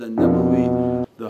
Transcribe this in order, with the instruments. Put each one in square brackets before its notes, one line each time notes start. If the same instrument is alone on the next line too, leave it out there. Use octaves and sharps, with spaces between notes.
[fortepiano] F2 F3 A#3 D4 [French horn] B2